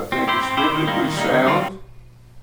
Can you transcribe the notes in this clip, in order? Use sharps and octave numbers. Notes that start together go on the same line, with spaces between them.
C4
E4 G4 C5
C4
E4 G4 C5
D#3
G3 A#3 D#4
D#3
G3 A#3 D#4
D3
G3 C4 F4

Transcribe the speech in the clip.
I think it's biblically sound.